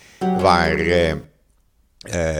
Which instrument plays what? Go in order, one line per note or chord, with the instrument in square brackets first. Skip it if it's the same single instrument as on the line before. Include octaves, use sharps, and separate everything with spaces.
[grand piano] F#3 [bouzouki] G4 F#5
[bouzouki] C#4 C5
C#3